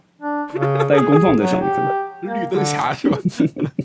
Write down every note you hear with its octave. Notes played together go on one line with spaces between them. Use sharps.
D4
C#3
G#4
F#3
G4
A#3
D3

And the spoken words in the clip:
带个功放在上面，可能绿灯侠是吧？